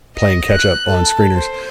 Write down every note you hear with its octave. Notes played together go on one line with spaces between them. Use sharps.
D#5
F#6
A4
C5